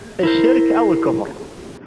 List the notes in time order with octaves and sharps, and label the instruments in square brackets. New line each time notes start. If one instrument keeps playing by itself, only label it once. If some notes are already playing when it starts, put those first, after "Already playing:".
[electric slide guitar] E4 A#4 C5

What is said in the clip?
الشرك أو الكفر